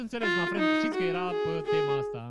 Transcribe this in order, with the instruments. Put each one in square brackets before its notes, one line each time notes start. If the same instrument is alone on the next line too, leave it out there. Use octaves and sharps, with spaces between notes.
[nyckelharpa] F4
D#4
F#4
G#4
G#4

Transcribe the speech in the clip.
înțeles, mă friend. Știți că era pe tema asta,